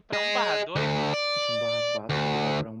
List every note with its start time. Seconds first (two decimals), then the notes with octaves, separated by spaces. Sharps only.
0.13 G#4 D#5
0.76 D2
1.14 D5
2.10 D2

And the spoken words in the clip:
pra 1 barra 2. De 1 barra 4, tu vai pra 1